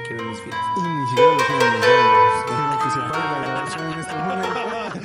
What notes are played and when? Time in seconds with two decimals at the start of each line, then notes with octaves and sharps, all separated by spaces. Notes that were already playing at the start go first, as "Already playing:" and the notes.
Already playing: A#4
0.19 C4
0.52 E4
0.84 E4
1.17 C4 A4 B4
1.39 A#4 C5
1.50 E4
1.60 A#4 C5
1.82 A3 A4 B4
2.15 A3
2.47 A4
2.81 D#4
3.13 F#4 A#4
3.46 F#4
3.78 F#4
4.11 A#3
4.43 A4 A#4